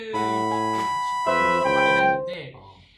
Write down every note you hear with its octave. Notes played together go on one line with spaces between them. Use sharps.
A2 A4 F#5 B5
G#5
F2 B4 C5 E5
C#2 G5